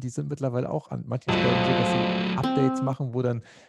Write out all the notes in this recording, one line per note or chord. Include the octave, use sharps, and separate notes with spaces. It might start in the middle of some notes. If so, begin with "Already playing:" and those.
C#2 G2 F3 F#3 A3
C4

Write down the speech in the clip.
Die sind mittlerweile auch an manchen Stellen so, dass sie Updates machen, wo dann